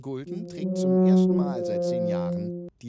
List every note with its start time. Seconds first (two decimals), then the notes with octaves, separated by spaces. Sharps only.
0.26 F3
0.60 F#3
1.27 F3